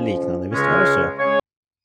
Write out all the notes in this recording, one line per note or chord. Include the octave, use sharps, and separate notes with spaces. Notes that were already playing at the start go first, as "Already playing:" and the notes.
Already playing: F2 F3 C#4
C#2 C#3 G#3 C#4
C#3 G#3 C#4 G#4 C#5